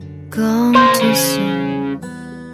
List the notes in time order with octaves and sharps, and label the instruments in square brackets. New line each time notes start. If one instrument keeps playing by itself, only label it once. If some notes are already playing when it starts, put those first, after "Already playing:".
[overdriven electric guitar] B2 A#3 [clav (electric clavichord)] C5
[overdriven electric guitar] C#3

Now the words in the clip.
gone too soon.